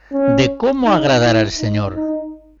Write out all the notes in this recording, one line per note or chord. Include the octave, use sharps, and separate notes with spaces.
C#4
D#4
E4
D#4
D#4